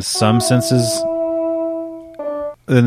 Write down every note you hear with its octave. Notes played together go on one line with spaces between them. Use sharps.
F#4
E4
D4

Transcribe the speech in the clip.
some senses than